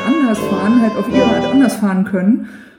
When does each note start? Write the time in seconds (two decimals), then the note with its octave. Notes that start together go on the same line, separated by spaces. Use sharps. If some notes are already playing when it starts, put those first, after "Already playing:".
Already playing: C#5
0.34 A1 G2 D3 C5
1.10 E2 B2 G3 B4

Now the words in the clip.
anders fahren, halt auf ihre Art anders fahren können